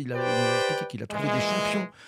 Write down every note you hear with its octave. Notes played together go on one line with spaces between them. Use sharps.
G4 B4 C5 D5 G5
A#2 E3 G#3